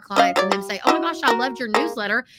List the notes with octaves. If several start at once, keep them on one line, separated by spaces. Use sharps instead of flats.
C#4 D#5 F5
F#3 C#5 D5
G3
E4 F#4 D#5
F#4 A#4
G#3 A#3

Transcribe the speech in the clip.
clients and them say, "Oh my gosh, I loved your newsletter,"